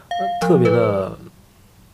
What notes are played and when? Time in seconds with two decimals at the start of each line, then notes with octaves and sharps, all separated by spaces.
0.11 F5
0.42 F3
0.65 B4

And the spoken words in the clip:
特别的